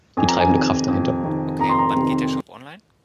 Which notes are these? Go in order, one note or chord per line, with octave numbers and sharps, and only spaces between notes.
F2 G#5
A#5
G#5
C3 D#3
F2
C3 D#3
F2 A#5
C6
A#5
C3 D#3